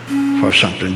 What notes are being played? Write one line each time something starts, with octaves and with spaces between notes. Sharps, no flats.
C#4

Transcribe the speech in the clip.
for something.